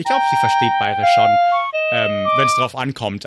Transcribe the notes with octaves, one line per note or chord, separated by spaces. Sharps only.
G5 A#5
F5
C#6
D#5 E7
D6